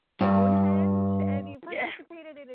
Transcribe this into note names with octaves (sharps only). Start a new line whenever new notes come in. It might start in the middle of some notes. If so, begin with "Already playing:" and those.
G2